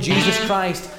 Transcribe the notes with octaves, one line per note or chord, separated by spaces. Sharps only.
C#3
D3
A3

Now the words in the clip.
Jesus Christ